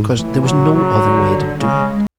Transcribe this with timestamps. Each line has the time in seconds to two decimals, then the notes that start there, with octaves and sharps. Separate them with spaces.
0.16 A2 E3
0.44 A#2 F#3
0.73 C#3 F#3
1.02 D3
1.58 C#3 G#3